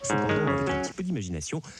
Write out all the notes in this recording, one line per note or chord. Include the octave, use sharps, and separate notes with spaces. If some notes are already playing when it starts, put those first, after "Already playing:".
Already playing: C#5
G#2
D#3 G#3
C#3
F#3 C#4